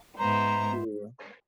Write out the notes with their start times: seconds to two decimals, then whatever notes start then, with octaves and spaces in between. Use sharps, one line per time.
0.19 G#2 B3 C5 E5 A#5